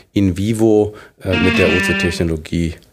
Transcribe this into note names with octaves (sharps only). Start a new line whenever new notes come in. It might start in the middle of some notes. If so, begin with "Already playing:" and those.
A#3
A#3
A3
G3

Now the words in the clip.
in vivo äh, mit der OC-Technologie